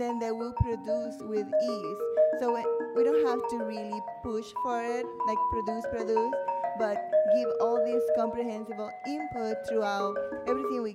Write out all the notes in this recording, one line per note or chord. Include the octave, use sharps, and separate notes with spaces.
A#5
F#5
B4
A#5
C#4
D#5
C#4
G#4
C#4
D#5
G#4
G#4
A#4
D#5
D#4
A#5
A#4
D#4
A#4
A#4
G#4
A#5
C#5
F5
A#5
F5
G#4
G#4
B5
F4
A#4
F4
B5
B5
F4
F5
C#5
F#4
A#5
C#5
A#5
F5
F#4
F5
D#5
D#5
A#4
A#4
D#5
A#4
D#5
A#5
F#5
G#4
F#5
F#5
F#5
F#5
F#5
C#5
C#5
G#5
G#4
C#5
D#4
G#4
G#4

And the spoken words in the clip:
then they will produce with ease. So uh, we don't have to really push for it, like produce, produce, but give all this comprehensible input throughout everything we